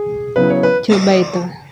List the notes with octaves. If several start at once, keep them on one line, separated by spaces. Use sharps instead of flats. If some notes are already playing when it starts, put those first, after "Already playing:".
Already playing: G#4
C#3 F#3 B3 E4 B4
C#5
B4